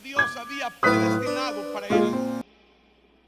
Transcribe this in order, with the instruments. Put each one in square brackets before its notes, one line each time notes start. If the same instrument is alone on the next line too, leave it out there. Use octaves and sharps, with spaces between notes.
[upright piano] D6 G#6
[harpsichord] B1 A2 F5 [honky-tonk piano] B4 C5 [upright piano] D#6 F#6 B6
[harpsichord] D4
[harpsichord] A#2 [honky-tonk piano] G#3 F4 G#4
[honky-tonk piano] C4